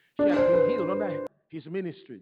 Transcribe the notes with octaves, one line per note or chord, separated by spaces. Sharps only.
D4
C5
B4